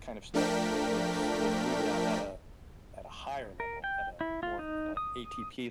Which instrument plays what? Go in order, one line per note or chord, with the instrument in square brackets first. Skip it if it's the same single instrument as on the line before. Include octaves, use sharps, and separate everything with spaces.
[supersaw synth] F3 A3 D4 A#4 G5 B6
[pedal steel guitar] A#4
G5
E4
F4
D#4
D#6